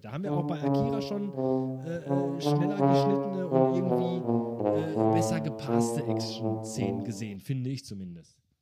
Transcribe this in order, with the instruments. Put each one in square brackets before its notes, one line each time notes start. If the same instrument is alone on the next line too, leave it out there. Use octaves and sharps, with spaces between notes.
[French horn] D3
C#3
C3
C#3
D3
C#3
C3
B2
A#2
G#2
A2
A#2
A2
A2
G2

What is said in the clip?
Da haben wir auch bei Akira schon äh, äh, schneller geschnittene und irgendwie äh, besser gepasste Action-Szenen gesehen, finde ich zumindest.